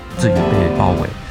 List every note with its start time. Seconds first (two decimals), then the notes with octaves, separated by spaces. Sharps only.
0.17 F3
0.35 D2 D3 B3 G4 E5 A5